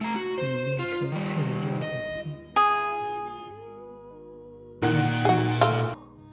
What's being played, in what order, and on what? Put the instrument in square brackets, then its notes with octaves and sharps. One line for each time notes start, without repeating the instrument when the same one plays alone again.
[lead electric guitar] A3 A#5
F#4
C5
F4
D#3 G3
D#5
[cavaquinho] G#4
[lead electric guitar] A#2 [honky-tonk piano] D#3 F#5 F#6
[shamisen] F#4 G#4
A3 F4